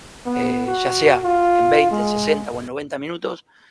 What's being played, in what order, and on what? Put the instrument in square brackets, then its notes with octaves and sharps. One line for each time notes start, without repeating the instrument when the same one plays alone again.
[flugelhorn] B3
F#4
F4
G#3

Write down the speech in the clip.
eh, ya sea en 20, en 60 o en 90 minutos,